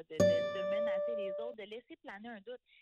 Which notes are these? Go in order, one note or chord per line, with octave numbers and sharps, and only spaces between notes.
D5